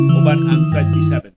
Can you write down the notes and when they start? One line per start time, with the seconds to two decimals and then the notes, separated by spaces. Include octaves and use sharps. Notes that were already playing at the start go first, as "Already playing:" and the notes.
Already playing: C#3 E4
0.09 E3
0.30 E3
0.51 D#3
0.72 G2
0.93 D#3